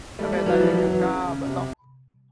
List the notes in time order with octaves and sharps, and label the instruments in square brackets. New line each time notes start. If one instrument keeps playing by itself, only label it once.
[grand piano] G3 A3
G3 A3
E3 F#3
F3 G3
E3 F#3
E3 F#3
C#3
C#3
C#3
C3